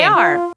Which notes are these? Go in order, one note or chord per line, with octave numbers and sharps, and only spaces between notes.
F4